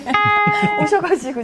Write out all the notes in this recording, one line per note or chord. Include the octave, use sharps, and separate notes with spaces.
G#4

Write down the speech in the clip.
오셔가지고